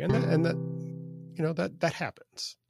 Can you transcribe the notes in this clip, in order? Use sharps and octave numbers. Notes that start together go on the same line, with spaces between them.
C3 E3